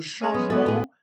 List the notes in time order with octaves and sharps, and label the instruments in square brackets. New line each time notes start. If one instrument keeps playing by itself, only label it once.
[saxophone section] G#3 C#4
[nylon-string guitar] B3 [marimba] D#6
[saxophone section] D3 E3 B3 [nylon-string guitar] G#3 F#4 [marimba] A4
[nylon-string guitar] A2 G#4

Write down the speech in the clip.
changement,